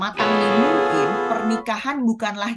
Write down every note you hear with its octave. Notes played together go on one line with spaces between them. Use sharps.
B3 F4 G#4 A4 B4 C#5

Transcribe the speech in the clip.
matang nih mungkin pernikahan bukanlah